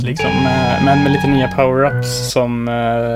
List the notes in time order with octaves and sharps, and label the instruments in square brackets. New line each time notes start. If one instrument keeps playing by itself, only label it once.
[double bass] F#2 [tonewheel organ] D3 G5 A#5 [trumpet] G#5
[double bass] B2 [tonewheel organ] B4